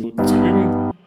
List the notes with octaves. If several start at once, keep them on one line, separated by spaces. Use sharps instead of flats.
G2 G3 B3 D#4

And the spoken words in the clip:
Minuten zu üben